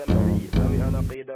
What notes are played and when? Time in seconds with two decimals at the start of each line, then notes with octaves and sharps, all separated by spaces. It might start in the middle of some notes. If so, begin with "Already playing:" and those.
0.08 A1 F2 G#2
0.53 G#1 E2